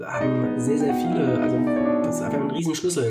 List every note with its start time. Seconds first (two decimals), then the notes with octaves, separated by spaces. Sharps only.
0.14 D5
0.20 G#3 D#4 D#5
0.43 B3
0.67 B2
0.80 G5
0.89 B2 F#4 F#5
1.04 F5
1.12 G#3 E4 E5
1.27 D#4 D#5
1.34 B3
1.42 D#4 D#5
1.58 B2 D#5
1.67 D5
1.76 B2 C#5
1.85 D4 D5
2.04 E3
2.26 A3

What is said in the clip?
haben sehr, sehr viele, also das ist einfach ein Riesenschlüssel,